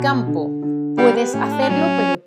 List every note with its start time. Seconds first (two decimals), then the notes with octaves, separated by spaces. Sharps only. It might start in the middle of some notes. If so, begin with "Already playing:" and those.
Already playing: B2
0.27 D3
0.62 D3
0.98 G3 G4
1.16 B3
1.33 A2 C#4
1.51 D4
1.62 D4
1.69 F#3 C#4